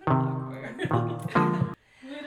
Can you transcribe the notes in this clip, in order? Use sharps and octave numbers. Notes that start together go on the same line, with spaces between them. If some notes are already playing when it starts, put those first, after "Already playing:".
C3 D#3
A#2 D#3
D3 F3 G#3 A#3